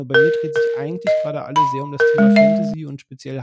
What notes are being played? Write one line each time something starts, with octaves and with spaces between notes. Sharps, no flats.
A#4
A#4
D#5
B5
A#4
G#3
E5